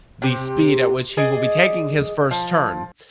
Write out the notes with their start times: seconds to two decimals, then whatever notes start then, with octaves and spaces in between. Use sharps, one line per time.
0.22 C3 G4
1.17 G#4 D5 D#5
2.31 F3